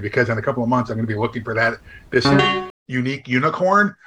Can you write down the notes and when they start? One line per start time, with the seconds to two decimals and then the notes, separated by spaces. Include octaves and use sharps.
2.25 C#3
2.32 G3
2.39 F#4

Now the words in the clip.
Because in a couple of months, I'm going to be looking for that this unique unicorn.